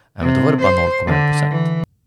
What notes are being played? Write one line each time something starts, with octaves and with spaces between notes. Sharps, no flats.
C3
C5
D3
E3